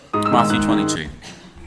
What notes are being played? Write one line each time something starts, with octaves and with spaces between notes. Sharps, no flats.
G#2 D#6
E6
D#3 G#3
E6
G#2 F#6
D#3 G#3